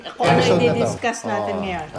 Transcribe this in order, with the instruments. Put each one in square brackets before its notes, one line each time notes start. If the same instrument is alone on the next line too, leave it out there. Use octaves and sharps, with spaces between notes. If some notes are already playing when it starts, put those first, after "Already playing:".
[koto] A2 C3 E3 F3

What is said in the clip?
kung ano na i-discuss natin Oh, ngayon.